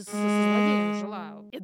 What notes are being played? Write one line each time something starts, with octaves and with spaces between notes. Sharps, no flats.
G#3